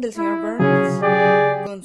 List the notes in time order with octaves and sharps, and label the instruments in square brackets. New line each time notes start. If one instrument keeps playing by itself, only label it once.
[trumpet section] E4
[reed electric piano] C#3 F#3 [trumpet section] C#4 G#4
[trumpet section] G4 G#4 D5